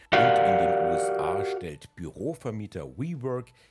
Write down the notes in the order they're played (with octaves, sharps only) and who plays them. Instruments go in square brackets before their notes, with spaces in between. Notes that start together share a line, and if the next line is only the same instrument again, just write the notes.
[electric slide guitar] F#4 G4 A#4 D5 F5 F#5